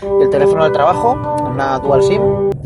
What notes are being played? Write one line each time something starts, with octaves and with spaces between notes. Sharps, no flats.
G3
G3
B4
D4
D4
B4
G3
G3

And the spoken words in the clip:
y el teléfono del trabajo, una dual SIM.